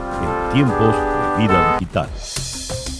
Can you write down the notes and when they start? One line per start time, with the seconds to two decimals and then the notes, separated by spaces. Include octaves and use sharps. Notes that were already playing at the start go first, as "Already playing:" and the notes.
Already playing: G3 C4 F4
0.25 A4
0.66 B3 D4 G4 G#4
1.47 G#3 B3 A4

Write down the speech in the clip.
en tiempos de vida digital.